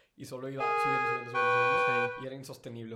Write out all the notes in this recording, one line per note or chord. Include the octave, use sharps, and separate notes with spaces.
G#4 A#4 G#5
B4 G5 C#6